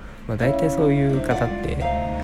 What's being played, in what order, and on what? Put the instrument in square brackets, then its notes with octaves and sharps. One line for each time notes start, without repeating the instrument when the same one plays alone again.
[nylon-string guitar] C#3 E4
C3 D4
F4 D5 F#5
C3 D#4 F5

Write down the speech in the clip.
まあ、大体そういう方って